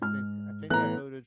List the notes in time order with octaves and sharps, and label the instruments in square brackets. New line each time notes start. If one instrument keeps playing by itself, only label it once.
[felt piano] G#2 F6
[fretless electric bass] A2 E3 [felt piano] B3 E4 [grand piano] A#5 F#6